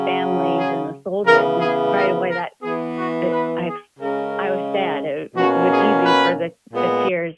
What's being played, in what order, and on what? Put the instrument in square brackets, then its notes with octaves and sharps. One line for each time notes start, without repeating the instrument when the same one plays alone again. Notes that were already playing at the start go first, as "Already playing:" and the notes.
Already playing: [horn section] C#3 F#3 C#4
G#4
C#3 E3 B3 A#4
G#4
A#4
A#4
E3 B3 G#4
F#4
B4
G#4
C#3 G#3 C#4 A#4
B2 A#3 C#4 F#4
G#4
B4
A#2 G#3 B3